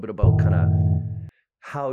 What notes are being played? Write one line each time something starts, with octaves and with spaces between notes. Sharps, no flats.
F#2 A2 D#3